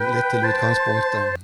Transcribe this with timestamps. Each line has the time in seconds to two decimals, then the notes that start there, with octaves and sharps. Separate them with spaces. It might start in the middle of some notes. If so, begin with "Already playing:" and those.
Already playing: B4 G5
0.44 C5 A5